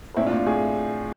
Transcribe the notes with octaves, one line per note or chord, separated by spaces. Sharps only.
A2 C4 E4
D4 F4
A2
A2 G#4